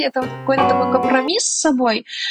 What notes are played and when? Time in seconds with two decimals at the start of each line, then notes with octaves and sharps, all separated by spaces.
0.22 C3 A#4
0.57 G2 F#3 B3 C#4 F#4
1.03 C4 A4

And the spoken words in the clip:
Это вот какой-то такой компромисс с собой,